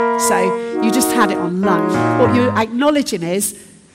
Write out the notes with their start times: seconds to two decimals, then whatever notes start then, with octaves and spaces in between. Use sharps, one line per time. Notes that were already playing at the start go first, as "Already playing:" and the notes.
Already playing: A#3 A#4 E5 B5
0.71 D#4 F#4 A#4
1.63 G#3 D#4 F#4 C#5
1.94 A#2
2.25 G#2